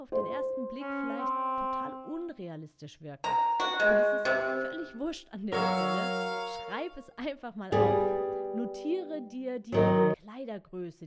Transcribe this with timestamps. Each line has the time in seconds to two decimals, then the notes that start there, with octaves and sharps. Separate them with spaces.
0.12 C5
0.80 C#4
1.18 C4
3.24 A#5
3.60 F#4
3.80 G#3
4.25 C3
5.53 F#3 A#4 C#5 F5 E6
7.72 G3 B3 G#4
9.72 D#3 F#3